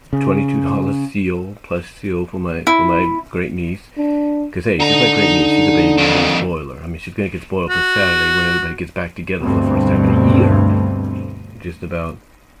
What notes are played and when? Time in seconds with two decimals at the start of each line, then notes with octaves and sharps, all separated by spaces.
0.13 C#3
2.67 E4
3.98 D4
4.80 D3 D#4 A#5
5.98 F2 D#3
7.70 F#4
9.41 D2 G2 B2 G3 A3 C4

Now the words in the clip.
twenty-two dollar seal, plus seal for my for my great niece. Cause hey, she's my great niece. She's a baby. You're gonna spoil her. I mean, she's gonna get spoiled this Saturday when everybody gets back together for the first time in a year. Just about,